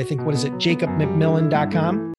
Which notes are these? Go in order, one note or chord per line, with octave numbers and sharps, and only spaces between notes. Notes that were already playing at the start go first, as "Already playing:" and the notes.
F#4
B2
B3
F#3
B3
F#2
G3
D3
E4
G2
A3
E3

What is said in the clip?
I think, what is it? JacobMcMillen.com.